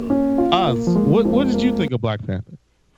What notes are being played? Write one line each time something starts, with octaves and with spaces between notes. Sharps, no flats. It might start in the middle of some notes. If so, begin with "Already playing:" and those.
Already playing: A#3
C#4
F4
A#3
F3
G#3 A#3
F2
A#3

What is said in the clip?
Oh. Oz, what what did you think of Black Panther?